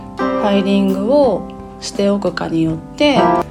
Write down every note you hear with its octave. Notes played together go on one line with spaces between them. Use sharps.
G3 C4 G4
F3 A#3 E4 G4